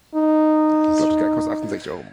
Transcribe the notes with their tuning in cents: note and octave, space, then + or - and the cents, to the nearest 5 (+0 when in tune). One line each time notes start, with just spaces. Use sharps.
D#4 -10